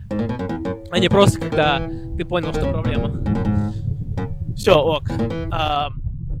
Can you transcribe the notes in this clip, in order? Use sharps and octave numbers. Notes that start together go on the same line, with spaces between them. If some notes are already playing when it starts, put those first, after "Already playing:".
G#2
A#2
B2
F#2
E2
F#2
A#2
B2
E3
E3
D#3
E3
E3
D#3
C#3
B2
A#2
G#2
F#2
G#2
F#2
E2
A#2
E3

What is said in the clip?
а не просто когда ты понял, что проблема. Все, ок. А,